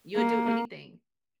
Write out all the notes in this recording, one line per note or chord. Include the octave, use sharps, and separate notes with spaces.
A#3